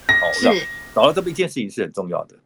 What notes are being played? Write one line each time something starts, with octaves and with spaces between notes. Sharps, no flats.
A#6